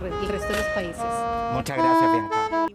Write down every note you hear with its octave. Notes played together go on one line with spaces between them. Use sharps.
G#4
D#5
A#3
E4
A4
E4